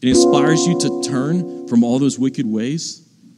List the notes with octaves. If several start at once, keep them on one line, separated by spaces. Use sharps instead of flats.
B3 C#4 F4